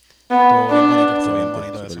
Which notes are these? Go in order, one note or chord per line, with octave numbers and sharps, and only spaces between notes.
B3
D4